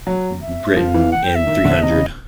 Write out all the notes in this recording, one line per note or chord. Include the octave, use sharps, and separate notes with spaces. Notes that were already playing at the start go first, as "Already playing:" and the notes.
F#3
E5
F3 F5
E3
F#5
G5
E5
D#3
D3
C3 D#5
C#3